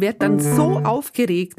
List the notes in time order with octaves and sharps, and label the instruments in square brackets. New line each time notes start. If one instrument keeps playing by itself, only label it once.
[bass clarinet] D3 [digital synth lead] D4
[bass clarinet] D3
[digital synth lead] B3
[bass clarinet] D3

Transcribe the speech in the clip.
werde dann so aufgeregt